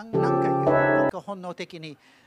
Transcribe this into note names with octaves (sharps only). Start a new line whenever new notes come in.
C#3 F3 C#4 G4 A4
C#4 D#4 A4 B4 C#5 E5